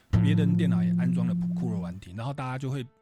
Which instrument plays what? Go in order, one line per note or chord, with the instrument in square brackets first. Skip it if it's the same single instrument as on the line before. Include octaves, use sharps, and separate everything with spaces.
[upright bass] A2 F3